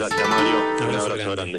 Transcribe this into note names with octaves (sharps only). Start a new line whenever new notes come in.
A4
B4
G4
A4
D#4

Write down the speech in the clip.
Gracias Mario, un Abrazo abrazo grande.